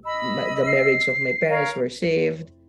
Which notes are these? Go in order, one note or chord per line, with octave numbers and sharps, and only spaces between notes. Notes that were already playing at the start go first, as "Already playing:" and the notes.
D#5 B5 E6
C7
A#4 C#5 F5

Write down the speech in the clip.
the marriage of my parents were saved.